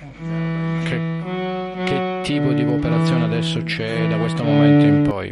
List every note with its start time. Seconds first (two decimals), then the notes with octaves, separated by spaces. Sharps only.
0.18 E3
1.25 F#3
1.77 F#3
2.30 D3
2.82 E3
3.88 E3
4.41 D3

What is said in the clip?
che, che tipo di operazione adesso c'è da questo momento in poi.